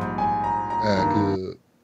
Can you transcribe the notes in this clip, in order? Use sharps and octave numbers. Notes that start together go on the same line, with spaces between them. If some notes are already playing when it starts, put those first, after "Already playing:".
Already playing: A#1 G#2 G3
G#5
A#5
A#5
G2 D#3 G3 A#3 A#5